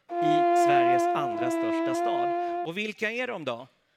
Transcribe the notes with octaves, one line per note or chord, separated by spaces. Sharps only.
F4
E4
F4